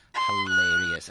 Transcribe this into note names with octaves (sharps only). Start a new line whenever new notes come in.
C6
F#6